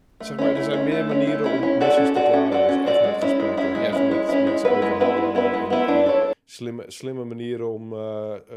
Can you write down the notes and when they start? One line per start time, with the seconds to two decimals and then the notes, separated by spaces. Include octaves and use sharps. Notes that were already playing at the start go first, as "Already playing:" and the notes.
0.20 A3
0.38 C#4 E4
0.55 A3
0.73 C#4 E4
0.91 A3
1.09 C#4 E4
1.27 A3
1.44 C#4 E4
1.63 C#4
1.81 F#4 A4 D5
1.97 C#4
2.15 F#4 A4 D5
2.34 C#4
2.52 F#4 A4 D5
2.69 C#4
2.86 F#4 A4 D5
3.04 G#3
3.22 C#4 E4
3.40 G#3
3.57 C#4 E4
3.75 G#3
3.93 C#4 E4
4.11 G#3
4.29 C#4 E4
4.47 G#3
4.65 B3 E4 B4
4.82 G#3
5.00 B3 E4 B4
5.17 G#3
5.35 B3 E4 B4
5.54 G#3
5.70 B3 E4 B4
5.88 D4
6.06 A4 C#5